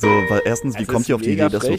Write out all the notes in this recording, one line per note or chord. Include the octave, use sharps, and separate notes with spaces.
A#4